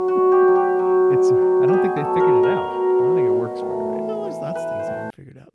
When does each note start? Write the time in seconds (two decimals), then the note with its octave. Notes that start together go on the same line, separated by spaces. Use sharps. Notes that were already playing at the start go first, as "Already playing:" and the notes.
Already playing: F#3
0.08 F#4
0.16 B2
0.32 G4
0.48 F#3
0.55 G4
0.79 F#3
1.10 B2
1.41 F#3
1.68 G4
1.73 B2 G#4
1.96 A4
2.05 F#3
2.20 A#4
2.36 B2
2.43 A#4
2.67 B2
2.99 B2
3.30 B2
3.61 A2
3.93 E3
4.24 E3
4.55 E3 B4
4.79 C5
4.87 A2